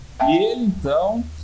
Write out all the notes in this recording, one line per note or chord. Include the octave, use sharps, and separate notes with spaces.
E5 F5 G5 A5